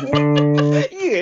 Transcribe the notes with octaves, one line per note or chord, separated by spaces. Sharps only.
D3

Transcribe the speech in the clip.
Ya